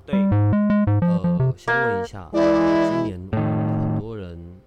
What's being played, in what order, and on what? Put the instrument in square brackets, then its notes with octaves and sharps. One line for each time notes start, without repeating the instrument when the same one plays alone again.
[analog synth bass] G3
G#2
G#3
G#3
G#2
F3
F3
C3
[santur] A#3
[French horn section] E3 G#3 [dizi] E4 [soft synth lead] D5
[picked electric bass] A2 D#3